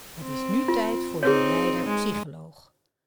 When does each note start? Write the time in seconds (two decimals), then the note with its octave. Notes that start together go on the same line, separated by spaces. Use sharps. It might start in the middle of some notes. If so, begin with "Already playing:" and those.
0.22 C4
0.68 F4
1.23 C4 D#4 G#4 B4 C#5
1.87 G#3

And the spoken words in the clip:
Het is nu tijd voor de leider-psycholoog.